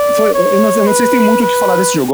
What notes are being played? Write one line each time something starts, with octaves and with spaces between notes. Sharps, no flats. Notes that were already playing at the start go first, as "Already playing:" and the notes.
Already playing: D5
C#5
B4
B4